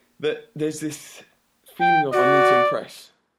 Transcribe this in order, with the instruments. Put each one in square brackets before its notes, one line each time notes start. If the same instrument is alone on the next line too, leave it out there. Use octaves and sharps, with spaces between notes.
[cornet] G5
[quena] F#4 [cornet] D5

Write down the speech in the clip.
that there's this feeling of I need to impress,